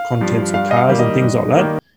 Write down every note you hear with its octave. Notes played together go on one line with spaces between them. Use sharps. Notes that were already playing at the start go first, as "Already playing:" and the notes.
Already playing: F5
G2 F3
G2 F5
D#5
F5
D#3 G3 A#3
D#5
G2
D#3 G3 A#3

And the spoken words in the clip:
contents or cars and things like that.